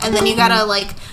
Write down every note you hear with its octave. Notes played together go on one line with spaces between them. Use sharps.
G3
G#4
G4
A#3
F#3